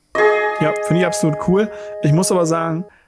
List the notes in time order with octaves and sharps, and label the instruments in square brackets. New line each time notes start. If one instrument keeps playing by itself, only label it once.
[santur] G#4 D#5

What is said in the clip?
Ja, finde ich absolut cool. Ich muss aber sagen,